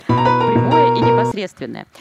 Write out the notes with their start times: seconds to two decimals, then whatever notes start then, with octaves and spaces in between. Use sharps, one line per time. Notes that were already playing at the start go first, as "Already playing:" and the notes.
0.09 B2 B5
0.18 A#5
0.25 B4 B5
0.40 A#4 A#5
0.55 B2
0.71 A#4 A#5
1.02 B2 A#4 A#5